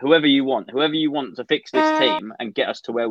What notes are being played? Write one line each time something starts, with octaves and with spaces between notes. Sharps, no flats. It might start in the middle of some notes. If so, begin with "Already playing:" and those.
D#4